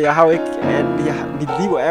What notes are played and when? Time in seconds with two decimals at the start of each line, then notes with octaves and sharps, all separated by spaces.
0.03 E6 F#6 G#6 A6 C7 C#7
0.32 C#4 D#4 F4
0.62 F2 C#3 F3 A#3 D#4 E4
1.47 A#4 F#5 G5 A5 E6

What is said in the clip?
jeg har jo ikke, jeg, mit liv er